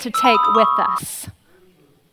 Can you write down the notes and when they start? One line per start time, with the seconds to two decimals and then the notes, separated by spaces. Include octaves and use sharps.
0.14 E6
0.24 B5
0.35 D#6
0.45 D#6
0.55 C#6